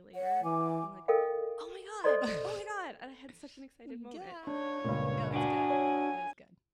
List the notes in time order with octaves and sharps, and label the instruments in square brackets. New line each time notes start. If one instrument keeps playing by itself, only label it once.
[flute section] C#5 F#5
[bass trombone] E3 [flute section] G#5 D6
[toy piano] A4 A#4 D#5 F5 G5
A4 C5 D5 D#5 C6
[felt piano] D4 [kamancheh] C#5
[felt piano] C#2 G2 A#2
[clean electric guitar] D4 F#4 [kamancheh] G#5
[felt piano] C#5